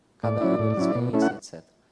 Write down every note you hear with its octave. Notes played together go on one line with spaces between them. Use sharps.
A2 D5
F#3 C#4 E4
A2
F#3 C#4 E4
B2
A3 C#4 E4
F#5